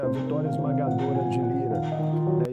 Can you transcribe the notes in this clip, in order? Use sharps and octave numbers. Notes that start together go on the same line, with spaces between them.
C3 C5
A#4
D#3
F5
C3
F5
A#2 F#5
F3 G#5
F3 F#5
D#3 F5
D#5
D#3
F4
F#3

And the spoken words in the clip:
a vitória esmagadora de Lira, né?